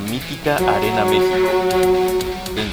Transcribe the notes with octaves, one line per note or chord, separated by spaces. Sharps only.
F#3 F#4